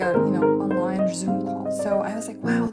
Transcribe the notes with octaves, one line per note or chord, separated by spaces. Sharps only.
C5
G#2 D#3 G#3 C4 A#4
A#4
C5
D#5
G#2 G3 C4 F5
F5
D#5
D5
D#5
A#2 F3 A#3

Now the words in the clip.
a you know online Zoom call. So I was like, wow,